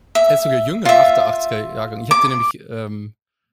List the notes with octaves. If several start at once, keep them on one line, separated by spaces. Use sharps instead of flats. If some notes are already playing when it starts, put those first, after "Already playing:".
E5
F4 E5
D6